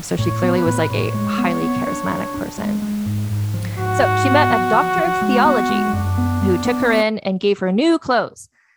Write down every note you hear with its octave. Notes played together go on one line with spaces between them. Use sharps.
A2 C#5
B3
B4
A2
A2 C#5
G#3
B3
B3
D4
D4
D4
G#3
G#3
G#2
G#2
F3
G#2 F#4
G#2
B3
F3
F3
F3
G#3
B3
G#3
F#2 D4
B3
B3
B3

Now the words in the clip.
So she clearly was like a highly charismatic person. So she met a doctor of theology who took her in and gave her new clothes.